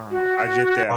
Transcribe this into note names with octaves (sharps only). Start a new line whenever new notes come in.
F#4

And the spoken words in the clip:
ad eterno.